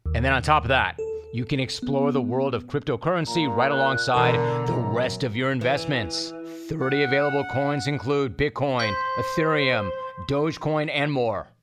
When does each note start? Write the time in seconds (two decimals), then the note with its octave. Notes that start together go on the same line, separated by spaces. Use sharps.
0.06 D#2
0.99 A4
1.82 B3
3.27 A#2 A#5
3.70 F#6
4.14 B2 D3 E3 A#4 A#5
4.67 F#2
5.61 E3
6.81 F#5
8.79 C5 C6 G6 B6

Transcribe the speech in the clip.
And then on top of that, you can explore the world of cryptocurrency right alongside the rest of your investments. 30 available coins include Bitcoin, Ethereum, Dogecoin, and more.